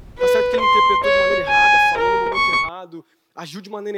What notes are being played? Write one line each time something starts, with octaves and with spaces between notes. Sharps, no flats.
B4
C6
C#5
G#5
A#4
C#6